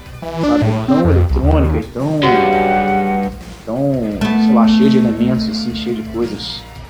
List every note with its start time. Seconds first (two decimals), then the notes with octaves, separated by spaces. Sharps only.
0.22 E3
0.43 D4
0.62 A2
0.88 C4
1.04 F2
1.30 C2
1.43 D#2
2.23 G2 C#3 F#3 F#4 G4 F#5
4.21 A3 B3